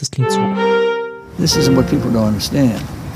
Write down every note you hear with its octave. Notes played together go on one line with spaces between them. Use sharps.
G3 C4 A4
A#4
F3 C4 A#4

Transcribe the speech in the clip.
Das klingt so. This is what people don't understand.